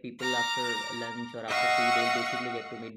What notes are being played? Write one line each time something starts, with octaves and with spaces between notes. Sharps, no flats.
A#5 D6 F6
D#5 F5 F#5 C#6 E6